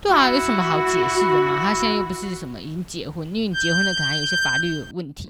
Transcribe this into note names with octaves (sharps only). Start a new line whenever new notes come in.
E4 F#4
G6